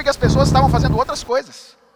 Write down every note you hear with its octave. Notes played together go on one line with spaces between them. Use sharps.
A1 D2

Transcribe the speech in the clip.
em que as pessoas estavam fazendo outras coisas.